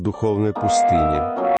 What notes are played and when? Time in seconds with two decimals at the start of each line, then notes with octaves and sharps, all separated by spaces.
0.14 D5
0.55 G#3 A#3 B3 D#4
0.91 A#4 D#5 E5
1.15 B3
1.36 F#3 A#3 C#4 F4